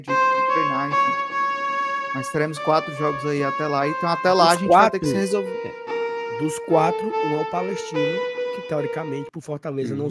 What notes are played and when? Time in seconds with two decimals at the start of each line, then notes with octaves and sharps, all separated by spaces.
0.08 C5
0.49 C#5
0.91 C#5
1.32 C#5
2.56 D5
2.98 C#5
3.39 C#5
3.80 C5
5.05 B4
5.46 A#4
5.87 A#4
6.71 A4
7.12 A4
7.53 A#4
7.95 B4
8.36 B4
8.78 A#4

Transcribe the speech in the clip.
De, de, treinar, enfim. Mas teremos quatro jogos aí até lá. Então até lá Dos a gente quatro, vai ter que se resolver. É, dos quatro, um é o Palestino, que teoricamente por Fortaleza não uhum.